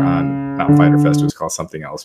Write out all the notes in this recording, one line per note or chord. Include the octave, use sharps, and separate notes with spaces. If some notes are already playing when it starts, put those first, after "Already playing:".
Already playing: C#3
D3